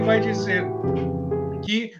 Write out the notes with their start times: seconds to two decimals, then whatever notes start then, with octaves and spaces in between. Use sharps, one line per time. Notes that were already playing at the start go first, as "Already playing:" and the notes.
Already playing: A2 E3 G4
0.14 G4
0.38 G4
0.60 F#4
0.83 F2 C#3 E3 G4
1.31 G#4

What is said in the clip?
vai dizer que